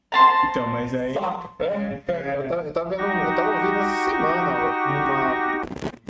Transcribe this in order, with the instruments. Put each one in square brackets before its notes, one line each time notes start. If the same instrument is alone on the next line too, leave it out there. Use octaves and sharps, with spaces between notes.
[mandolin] C5 A5 A#5
[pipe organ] D#4 F#4 G4 C#6 A#6